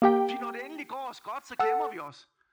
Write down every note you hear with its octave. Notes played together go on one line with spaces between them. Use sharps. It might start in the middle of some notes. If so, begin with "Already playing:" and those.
A#3 G4 G5
A4 F#5